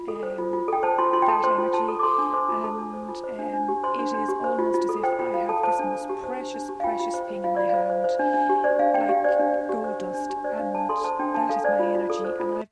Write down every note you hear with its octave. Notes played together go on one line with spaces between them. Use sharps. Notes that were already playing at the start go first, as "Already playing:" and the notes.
Already playing: F4
A4
C5
F4
F4
A4 G5
C5 A5
F4 C6
F4 C6
G5
A4 A5
C5 C6
F4
F4 A5
A4
D6
A4 C6
D4
C5 D6
F4
A4 A5
D4
C5
F4
C5
D4
D4
G4
C5 C6
D4
D4
G4
C5
F4
F4
A4
C5 G5
F4 G5
F4 F5
A4 A5
C5 A5
D4
D4
G4
C5
D4
D4
G4
F5
F4 G5
F4
C5
C5
F4 F5
F4 D5
C5 F5
C5
C5
D4
D4
G4
C5 D5
D4 F5
D4 G5
G4 F5
C5 D5
D4
D4
G4
C5
D4
D4
G4
C5 D5
D4 F5
D4 A5
A4 C6
C5 A5
D4 G5
D4 A5
A4 F5
C5 D5
F4
F4
A4
C5
F4